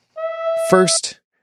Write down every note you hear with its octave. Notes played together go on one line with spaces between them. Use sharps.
E5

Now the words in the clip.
First,